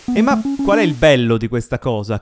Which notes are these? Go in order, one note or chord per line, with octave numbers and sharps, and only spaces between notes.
B3
A3
A3
C#4
C#4
D4